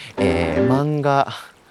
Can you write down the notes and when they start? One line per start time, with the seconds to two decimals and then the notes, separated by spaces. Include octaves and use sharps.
0.17 G2 C4 G4 D5
0.30 F2
0.42 G2
0.56 A#2 C4 G4 D5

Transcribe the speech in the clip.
えー、漫画